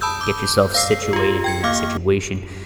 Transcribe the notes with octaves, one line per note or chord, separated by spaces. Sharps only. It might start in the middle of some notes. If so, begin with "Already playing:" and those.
A5 B5 D#6 E6 G6
D6 G6
F5 E6 C7
F4 G4
G5 G#6 C#7
A#3 F5 D6 F6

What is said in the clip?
get yourself situated in that situation.